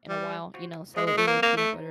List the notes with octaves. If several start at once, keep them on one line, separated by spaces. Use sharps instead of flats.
G3
G#3
G#3
A3
A#3
A#3
A3